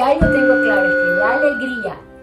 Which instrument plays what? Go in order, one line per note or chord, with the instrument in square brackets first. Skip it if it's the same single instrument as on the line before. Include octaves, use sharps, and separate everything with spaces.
[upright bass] D4 [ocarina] C5 [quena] F#6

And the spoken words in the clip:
algo tengo claro es que la alegría,